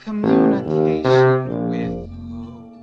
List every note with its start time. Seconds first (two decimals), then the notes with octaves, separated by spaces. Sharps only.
0.22 A1
0.65 D#2
1.04 C3
1.46 A#1